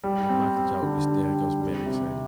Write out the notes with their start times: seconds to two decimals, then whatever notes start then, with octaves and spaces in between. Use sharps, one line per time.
0.04 G3
0.29 C4
0.57 C4
0.83 D3
1.08 G3
1.34 G3
1.61 G3
1.86 C3